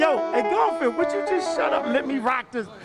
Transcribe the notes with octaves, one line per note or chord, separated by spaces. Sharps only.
F#4
E4
G#4
G#4
E4
D4
G#4
F#4
E4
D4
C#4
D4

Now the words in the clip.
Yo, hey Garfield, would you just shut up and let me rock this?